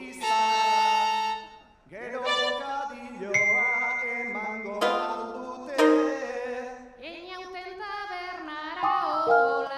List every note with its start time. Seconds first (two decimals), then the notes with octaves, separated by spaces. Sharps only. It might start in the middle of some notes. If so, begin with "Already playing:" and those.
0.21 A4 A#5
2.25 D5
3.34 C7 C#7
4.81 B3 C4 F4 D#5
5.78 D#4 A#4 C5 D#5
8.83 G5 G#5 C6 D6 D#6
9.13 E6
9.27 A#4 F5 G5 G#5 F6